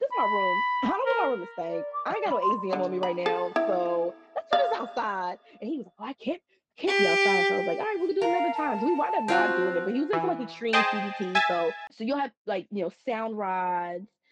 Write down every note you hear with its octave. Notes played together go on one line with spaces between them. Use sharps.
B5
A#4
D5
D6
D#5
D5
B5
C6
D3
B5
A4
E4
F5
G4
A#4 F5
A5
C4 F4 F#4
E3
G#4 C5 D#5 G5 A5
E5 G#5 A6